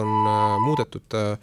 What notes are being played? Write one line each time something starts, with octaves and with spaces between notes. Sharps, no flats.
A5 B5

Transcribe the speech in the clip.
on muudetud